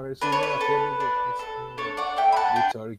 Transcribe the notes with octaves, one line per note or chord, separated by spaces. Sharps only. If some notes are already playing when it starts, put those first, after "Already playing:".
D4 B4
C#5
B4
A4
D4
A4
D4 A4 C#5
D5 F#5
A4 E5 G5
B5
F#5 A5
D4 G5